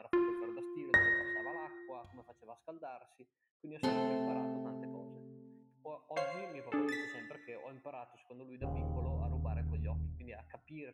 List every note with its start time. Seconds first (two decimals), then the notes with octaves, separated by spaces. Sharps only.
0.13 F4
0.94 A#6
3.83 C3 A3 C4 A4 C6
6.16 C5 C#5 F5 C7
6.72 D4 G#4 A4
6.89 A6 B6
8.62 D#1 D#2 C#3